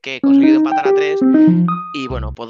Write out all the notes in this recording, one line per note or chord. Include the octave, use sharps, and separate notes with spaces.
C#4
D#4
G5
G4
C4
D#4
F3
D#6
C2